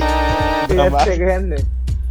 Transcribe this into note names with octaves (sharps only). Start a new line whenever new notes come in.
D4 D#4 A4 A#4 G5 A#5